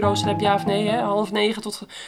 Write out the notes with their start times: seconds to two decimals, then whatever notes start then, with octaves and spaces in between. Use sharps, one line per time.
0.02 G#2 G#5
0.23 E3 G#5
0.44 E3 G5
0.66 E3 F5
0.87 E3 E5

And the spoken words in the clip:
rooster hebt, ja of nee, hè? half negen tot